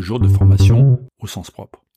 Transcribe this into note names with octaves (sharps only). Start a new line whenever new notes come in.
G2
G2
G2
A#2
C#3
B2